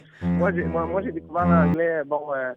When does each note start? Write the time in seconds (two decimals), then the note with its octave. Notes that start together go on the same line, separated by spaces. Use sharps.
0.21 F2
0.61 E2
1.39 F2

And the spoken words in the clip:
Moi, j'ai moi, moi j'ai découvert l'anglais, bon,